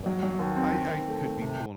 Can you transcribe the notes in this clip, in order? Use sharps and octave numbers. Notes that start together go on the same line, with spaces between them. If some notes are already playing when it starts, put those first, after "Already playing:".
F#3
F#3
D#2
C4
C4
D#2
A3
A3
C3